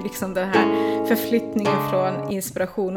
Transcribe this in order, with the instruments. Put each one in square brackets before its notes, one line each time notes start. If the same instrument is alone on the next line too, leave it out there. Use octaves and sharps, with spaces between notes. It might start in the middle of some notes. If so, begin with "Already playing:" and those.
Already playing: [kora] B3 D4
A2 G#3 C#4
C#3 G#3 D4